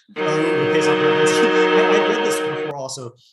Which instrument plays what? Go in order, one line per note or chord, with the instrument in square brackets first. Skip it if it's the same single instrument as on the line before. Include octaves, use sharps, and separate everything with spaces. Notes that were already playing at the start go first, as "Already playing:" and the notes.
[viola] D#3 F#3